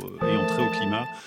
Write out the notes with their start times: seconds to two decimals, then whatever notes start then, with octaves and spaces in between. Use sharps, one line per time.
0.21 E3 F3 A3 A#4 C5 A5 D#6